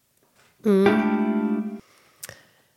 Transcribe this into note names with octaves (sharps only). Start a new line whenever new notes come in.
G#3 A3 D4 E4 F4 G4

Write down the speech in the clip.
Mm.